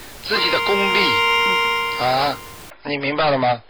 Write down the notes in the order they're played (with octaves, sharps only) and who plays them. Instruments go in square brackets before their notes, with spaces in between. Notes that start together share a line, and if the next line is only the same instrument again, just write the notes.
[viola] A#4 C6